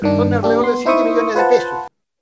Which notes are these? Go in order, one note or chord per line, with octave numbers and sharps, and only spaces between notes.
G2 D#3 D4
A#3 D4 G4
B3 C6
D#4 E4 C5 E5 C#6 D#6
F4 B4 C5 F#5 A5